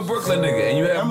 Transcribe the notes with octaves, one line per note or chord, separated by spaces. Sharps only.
C#3 D#4 G#4 A#4 C#5